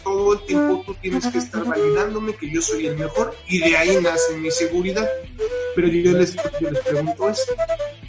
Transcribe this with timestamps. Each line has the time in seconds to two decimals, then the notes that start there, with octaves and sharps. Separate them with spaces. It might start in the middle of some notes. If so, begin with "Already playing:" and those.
0.49 D4
1.12 C4
1.23 B3
1.33 B3
1.54 A3
1.64 B3
1.74 G#4
2.68 A4
2.84 B4
2.99 D5
3.15 C5
3.62 E5
3.72 D5
3.77 E5
3.87 D5
3.93 C5
4.04 C5
4.14 B4
4.45 B4
4.55 C5
4.87 C5
4.94 D5
5.01 C5
5.39 A4
5.50 B4
6.12 C5
6.38 E5
6.43 D5
6.53 D5
6.64 D5
6.74 C5
6.85 C5
6.95 D5
7.06 F5
7.21 E5
7.37 C5
7.48 B4
7.58 E5
7.69 E5
7.79 D5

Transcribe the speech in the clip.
todo el tiempo tú tienes que estar validándome que yo soy el mejor, y de ahí nace mi seguridad. Pero yo les, yo les pregunto es,